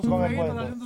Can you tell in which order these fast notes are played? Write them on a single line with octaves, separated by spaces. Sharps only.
A#3 D3 F#2